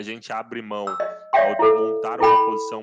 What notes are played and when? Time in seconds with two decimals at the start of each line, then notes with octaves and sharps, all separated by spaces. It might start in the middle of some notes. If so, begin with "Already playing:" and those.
0.87 E6
1.00 D#5
1.33 C#5 D5 E5 F5 G5 C6
1.59 E4 A4
2.20 E4 A4 G5 B5